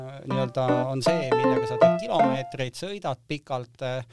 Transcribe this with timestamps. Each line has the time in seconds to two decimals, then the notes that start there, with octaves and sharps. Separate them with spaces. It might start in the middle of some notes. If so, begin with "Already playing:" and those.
0.30 G3
0.68 B3 D4
1.06 F3 E5
1.32 A4
1.44 C4
1.56 A4
1.81 F3 E5
2.19 A3 C4 F5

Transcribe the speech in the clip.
nii-öelda on see, millega sa teed kilomeetreid, sõidad pikalt,